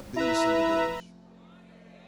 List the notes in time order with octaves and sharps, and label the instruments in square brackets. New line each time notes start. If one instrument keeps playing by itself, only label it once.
[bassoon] E4 [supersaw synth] B4 E5 A#5